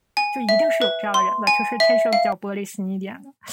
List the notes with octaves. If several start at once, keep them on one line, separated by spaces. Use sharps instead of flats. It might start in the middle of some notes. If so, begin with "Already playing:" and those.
G#5
E5
B4
C6
G#5
E5
F5